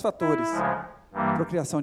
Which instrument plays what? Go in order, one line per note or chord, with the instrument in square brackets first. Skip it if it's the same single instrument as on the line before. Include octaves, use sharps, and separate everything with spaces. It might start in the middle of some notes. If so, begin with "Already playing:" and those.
[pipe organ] E4
D2 C#3 F3 G#3
G2 E3 G3 A#3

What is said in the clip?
fatores. Procriação